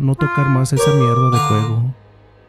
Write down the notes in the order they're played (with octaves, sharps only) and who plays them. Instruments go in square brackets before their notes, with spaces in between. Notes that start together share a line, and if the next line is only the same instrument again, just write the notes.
[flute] F4
[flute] G4 [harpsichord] A#4 C#5
[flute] D6
[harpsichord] D3 F4 A#5